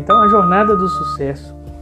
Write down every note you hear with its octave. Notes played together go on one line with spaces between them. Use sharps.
D#6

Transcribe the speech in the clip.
Então, a jornada do sucesso